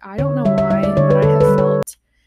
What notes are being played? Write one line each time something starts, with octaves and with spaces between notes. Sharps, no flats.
D3 C#5
G3 E5
E5
G3 E5
D5
D3 C#5
B4
D3 A4
B4
G3
C#5